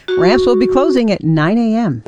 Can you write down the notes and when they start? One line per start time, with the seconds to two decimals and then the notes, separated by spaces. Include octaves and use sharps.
0.08 F#4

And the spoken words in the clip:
ramps will be closing at 9 a.m.